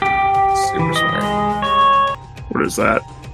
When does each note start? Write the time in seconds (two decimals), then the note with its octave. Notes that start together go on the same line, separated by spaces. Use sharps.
0.02 G4
0.79 E3
0.96 D#5
1.14 G#3
1.62 C#5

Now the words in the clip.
Super smart. What is that?